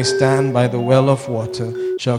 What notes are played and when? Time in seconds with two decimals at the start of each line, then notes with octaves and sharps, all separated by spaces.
0.01 G4
0.41 C#5
0.60 G3
0.79 F5
0.95 C#5
1.40 F#4
1.75 F#4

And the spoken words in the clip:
stand by the well of water. Shall